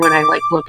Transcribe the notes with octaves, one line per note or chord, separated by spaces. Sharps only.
D6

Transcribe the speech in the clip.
when I like look